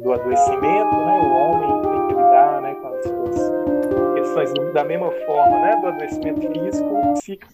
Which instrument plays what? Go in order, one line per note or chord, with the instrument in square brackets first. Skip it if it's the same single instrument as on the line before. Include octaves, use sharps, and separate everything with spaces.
[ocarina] D5
[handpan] B4 [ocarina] D#5
[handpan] G#4 [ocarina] F5
[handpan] G4 [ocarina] G5
[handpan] D#4 [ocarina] G#5
[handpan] D#4
F4
G#4
D#4
[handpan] G4 [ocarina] G5
[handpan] F4
[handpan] G4 [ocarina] F5
[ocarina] D#5
G5
C5
[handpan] F4 [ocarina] B4
[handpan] F4 [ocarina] B4
[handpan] D#4 [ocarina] C5
[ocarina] C5
[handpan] D4 [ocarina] C5
[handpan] G4
F4
[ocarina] C5
D5
C5
D#5
F5
[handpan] F4
[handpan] D#4 [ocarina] G#5
[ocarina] G5
[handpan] D#4
D4
D#4
[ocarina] C5
B4
C5
[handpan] D4 [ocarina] D#5
[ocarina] F5
[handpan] D4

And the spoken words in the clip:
do adoecimento, né, o homem tem que lidar, né, com as suas questões do, da mesma forma, né, do adoecimento físico, o psíquico